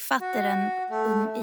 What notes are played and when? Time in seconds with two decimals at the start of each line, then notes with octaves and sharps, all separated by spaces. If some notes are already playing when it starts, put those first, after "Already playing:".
0.20 F#4
0.90 A3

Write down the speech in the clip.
fatt i den i